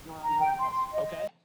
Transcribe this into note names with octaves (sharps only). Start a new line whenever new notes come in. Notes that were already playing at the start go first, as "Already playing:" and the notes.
A#5
G5
C6
D#5